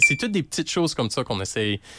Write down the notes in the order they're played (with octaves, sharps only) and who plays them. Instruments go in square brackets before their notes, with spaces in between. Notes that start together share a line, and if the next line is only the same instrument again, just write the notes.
[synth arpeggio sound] D7